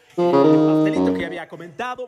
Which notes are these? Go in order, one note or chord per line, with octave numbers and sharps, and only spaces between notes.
F3
C#3
D#3
F#2